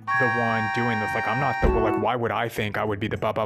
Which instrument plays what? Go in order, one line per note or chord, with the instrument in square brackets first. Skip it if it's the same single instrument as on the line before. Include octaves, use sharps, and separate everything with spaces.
[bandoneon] G5 A#5 [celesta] C#6 G#6
[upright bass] G#3 [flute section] E4 F#4 A5